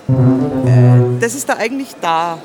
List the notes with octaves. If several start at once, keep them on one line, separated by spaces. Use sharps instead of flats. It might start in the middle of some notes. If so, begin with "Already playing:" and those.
C3
B2
C3
D3
C3
B2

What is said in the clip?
äh, das ist da eigentlich da.